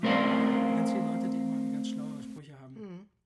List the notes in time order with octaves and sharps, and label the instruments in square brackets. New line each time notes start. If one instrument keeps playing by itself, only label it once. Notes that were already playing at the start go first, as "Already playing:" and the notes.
[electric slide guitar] A3 C4 A#4 C5 D5 F5